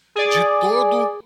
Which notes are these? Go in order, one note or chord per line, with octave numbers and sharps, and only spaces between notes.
G#4 D5